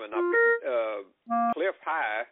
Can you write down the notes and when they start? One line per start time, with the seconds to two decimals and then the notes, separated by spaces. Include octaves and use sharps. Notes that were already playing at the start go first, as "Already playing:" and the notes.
0.14 F4
0.33 A#4
1.29 A#3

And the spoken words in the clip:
and I've uh, Cliff High.